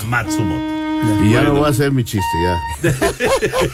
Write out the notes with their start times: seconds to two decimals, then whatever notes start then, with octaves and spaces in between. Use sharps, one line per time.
0.25 D#4
2.18 A#5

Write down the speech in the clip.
Matsumoto. Y ya Bueno. no voy a hacer mi chiste, ya.